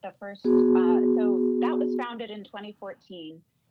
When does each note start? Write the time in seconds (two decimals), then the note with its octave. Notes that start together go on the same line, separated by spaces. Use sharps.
0.45 B3 F#4 G#4